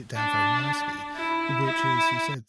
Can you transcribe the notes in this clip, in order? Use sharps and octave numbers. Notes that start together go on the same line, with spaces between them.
D4
E4
E4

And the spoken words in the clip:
it down very nicely, which is he said